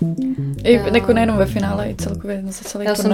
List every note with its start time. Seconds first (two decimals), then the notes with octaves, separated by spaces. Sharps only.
0.01 E3
0.18 C4
0.38 C#3
0.56 G1
0.72 C#2
0.85 F#1
1.07 E1
1.34 C2
1.50 A2
1.62 F2
1.79 A#1
1.99 E2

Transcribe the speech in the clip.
I já... jako nejenom ve finále, i celkově za celý Já turnaj.